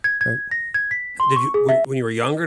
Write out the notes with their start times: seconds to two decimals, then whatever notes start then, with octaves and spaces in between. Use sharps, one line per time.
0.04 G#6
0.21 G#6
0.51 A#6
0.74 G#6
0.91 B6
1.20 C6
1.36 C#6
1.54 G#4
1.69 E5